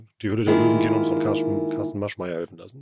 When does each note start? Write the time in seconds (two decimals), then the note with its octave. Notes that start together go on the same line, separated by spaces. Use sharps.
0.47 D#3 G#3 A#3 E4 F4